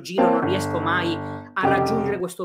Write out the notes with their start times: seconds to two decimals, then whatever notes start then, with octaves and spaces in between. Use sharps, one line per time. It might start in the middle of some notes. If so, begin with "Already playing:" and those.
0.18 A#3 C4 C#5 F5 G5 A5
0.42 G1
1.62 F1 C#3 G4 D#5 D6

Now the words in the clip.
giro non riesco mai a raggiungere questo